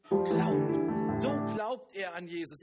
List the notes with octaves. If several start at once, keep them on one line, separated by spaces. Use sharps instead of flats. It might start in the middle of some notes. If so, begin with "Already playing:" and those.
F3 G3
E3 A3
D3 A3
E4
A3
A2
D4